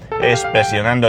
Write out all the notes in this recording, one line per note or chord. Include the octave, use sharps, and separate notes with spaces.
A4
G4
F5
F5
G5